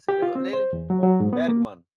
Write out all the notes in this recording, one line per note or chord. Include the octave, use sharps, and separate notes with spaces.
G4
F4
C4
C5
E2
F#3
F#3
G#2
B3
A#3